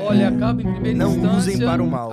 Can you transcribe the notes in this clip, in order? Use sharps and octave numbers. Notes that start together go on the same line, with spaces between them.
B2 G#3
B1
B1
B1 F#3
B2 E3
B1 E3
B1 F#3
B1
B2
B2 E3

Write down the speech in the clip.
Olha, acaba em primeira Não instância. usem para o mal.